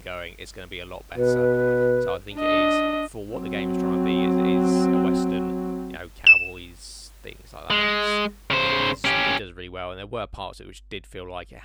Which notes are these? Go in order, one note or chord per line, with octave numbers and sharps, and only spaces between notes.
B2 B4
D4 D#5
F#3 C4
E7
G#3
C#3 C5
C#4 G4